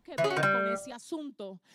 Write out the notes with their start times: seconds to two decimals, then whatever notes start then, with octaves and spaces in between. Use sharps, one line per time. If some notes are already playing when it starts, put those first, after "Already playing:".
0.18 E3
0.24 G#4
0.30 F#4
0.37 D#3
0.43 G3